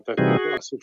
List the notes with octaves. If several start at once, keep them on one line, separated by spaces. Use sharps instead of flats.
C3 E3 G3 C4 D#4 F#4 G#4